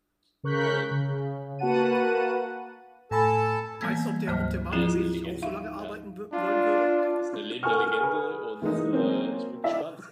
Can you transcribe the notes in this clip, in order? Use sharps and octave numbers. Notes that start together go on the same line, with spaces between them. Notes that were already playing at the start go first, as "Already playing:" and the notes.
C#3 A#4 C#6 F#6 G6 B6
C#3
A#3 F#4 B4 F#5 A5 D#7
A2 A4 G#5 A5 B5
E3 G3 A#3 B3 E6 G#6
D2 G#2 F#3 C5 F6
F3 C4 E4 F4 G#4
D#4 E5 F5
D4 F4
A4 A#4 F#5 G#5 C#6 F6
G#4 B4
E3 G#3 A#3 D#4
F#3 A#3 C4 C#4
E4 D5 E5 F5